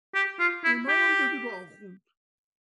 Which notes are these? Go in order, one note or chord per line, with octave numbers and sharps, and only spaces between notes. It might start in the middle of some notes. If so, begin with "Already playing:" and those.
G4
F4
E4
G4